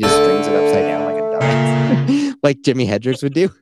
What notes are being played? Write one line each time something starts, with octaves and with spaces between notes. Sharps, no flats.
D3 A3 A4
A#2 C#3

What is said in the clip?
just strings it upside down like a dumbass, like Jimi Hendrix would do.